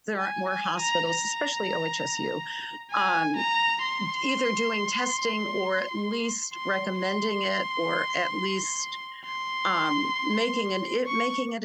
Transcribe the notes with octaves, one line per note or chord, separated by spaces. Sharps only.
G#5
G#5
A#5
A#5
G#5
A#5
C6
C6
C6
C6
C#6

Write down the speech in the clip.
there aren't more hospitals, especially OHSU, um, either doing testing or at least recommending it or at least um, making an it making it